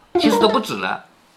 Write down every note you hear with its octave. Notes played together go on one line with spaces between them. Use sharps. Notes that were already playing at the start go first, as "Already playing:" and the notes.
F4
D4
A#4
E4
A4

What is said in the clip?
其实都不止了。